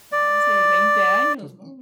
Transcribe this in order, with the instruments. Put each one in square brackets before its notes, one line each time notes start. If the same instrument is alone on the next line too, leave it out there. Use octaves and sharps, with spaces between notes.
[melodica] D5